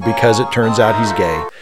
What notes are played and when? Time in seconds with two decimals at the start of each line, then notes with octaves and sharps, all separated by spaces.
0.02 A#3 C#4 G#5 C#6
0.45 G#4
0.62 G#3 C4 A5 D#6
0.80 D#4 A#4 C5 E5
1.06 F4 F#4 A4